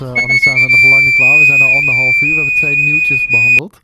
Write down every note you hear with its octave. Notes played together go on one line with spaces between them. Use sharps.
C#7
C#7
C#7
D7
D7
D#7
D7
D#7
D7
D#7
D#7